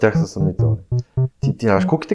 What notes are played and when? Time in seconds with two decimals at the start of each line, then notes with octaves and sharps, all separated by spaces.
0.15 E3
0.40 D#3
0.59 A#2
0.66 A2
0.92 B2
1.17 C3
1.43 C#3
1.77 F#3